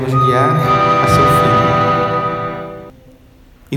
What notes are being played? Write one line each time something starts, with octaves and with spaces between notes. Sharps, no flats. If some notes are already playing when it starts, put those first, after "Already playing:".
D#6
E3 G3 B3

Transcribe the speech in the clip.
nos guiar a seu filho e